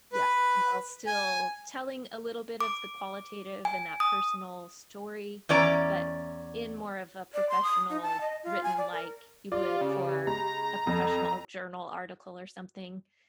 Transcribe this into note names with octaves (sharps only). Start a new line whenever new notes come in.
B4
G#5
D6
G#5
D#6
E2 C#4 D5 A#5
D5
C6
D#6
D#4
A5
D#5
F4
G#5
D5
A#4
F4 G4 D5
C#3
C#2 A#5
F2 A4